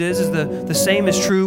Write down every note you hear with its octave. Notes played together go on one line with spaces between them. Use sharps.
G2 B4
F#3 B3
G2 C#5
C#5
F#3 B3 D5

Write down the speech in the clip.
is, is the, the same is true